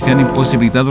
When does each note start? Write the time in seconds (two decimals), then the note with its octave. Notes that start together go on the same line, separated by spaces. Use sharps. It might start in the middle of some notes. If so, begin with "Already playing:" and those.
Already playing: D2 C#3 F3
0.11 B4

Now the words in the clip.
se han imposibilitado